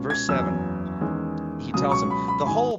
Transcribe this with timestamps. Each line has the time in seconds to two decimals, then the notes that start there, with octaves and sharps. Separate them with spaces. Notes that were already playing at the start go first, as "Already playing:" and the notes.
Already playing: C#2 B2 C#4
0.10 G#6
0.29 F#1 E2 C#3 F#3 E6
1.01 E2 D#3 G#3 C#4
1.74 C#2 B2 F#3 C#4 D#6
1.92 C#6
2.10 B5
2.28 B5
2.46 G#1 D#3 G#5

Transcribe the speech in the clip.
verse 7, he tells them the whole